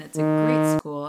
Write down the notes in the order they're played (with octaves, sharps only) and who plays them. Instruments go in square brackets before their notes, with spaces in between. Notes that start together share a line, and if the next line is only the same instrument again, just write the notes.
[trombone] D#3